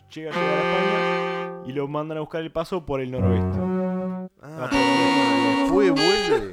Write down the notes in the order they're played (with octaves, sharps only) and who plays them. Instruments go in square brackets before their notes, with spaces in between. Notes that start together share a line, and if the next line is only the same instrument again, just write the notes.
[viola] F3 G4
[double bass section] F#2
F#3
[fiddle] B3 A#4 [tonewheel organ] C#4
[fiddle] G#4 G5